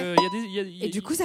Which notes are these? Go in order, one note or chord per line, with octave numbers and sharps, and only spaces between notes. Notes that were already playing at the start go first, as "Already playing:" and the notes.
B5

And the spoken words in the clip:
euh, il y a des il y a- il y a- Et du coup, ça